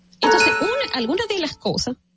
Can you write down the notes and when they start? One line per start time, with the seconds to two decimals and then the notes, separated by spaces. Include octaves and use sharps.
0.23 A4 C#5 A#5 F#6
0.40 E6 F#6 D#7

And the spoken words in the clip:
Entonces, una, algunas de las cosas,